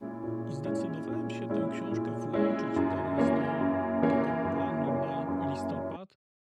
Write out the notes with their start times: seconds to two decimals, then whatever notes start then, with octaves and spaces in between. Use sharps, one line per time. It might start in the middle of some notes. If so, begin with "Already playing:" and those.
Already playing: A#2 G#3 C#4 E4
0.23 A#2
0.65 G#3 C#4 E4
1.07 A#2
1.50 G#3 C#4 E4
1.91 A#2
2.33 G#3 C#4 E4
2.76 F#2
3.18 E3 A#3 C#4
3.61 F#2
4.03 E3 A#3 C#4
4.45 F#2
4.86 E3 A#3 C#4
5.28 F#2
5.70 E3 A#3 C#4